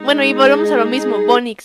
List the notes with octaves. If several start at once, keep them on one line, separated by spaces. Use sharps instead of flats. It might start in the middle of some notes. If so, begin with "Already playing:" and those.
Already playing: G#3 D#4
G#4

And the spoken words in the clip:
Bueno, y volvemos a lo mismo, Bonix.